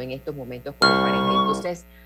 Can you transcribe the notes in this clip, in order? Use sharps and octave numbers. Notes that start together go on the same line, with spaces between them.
C2 G3 C#6 F6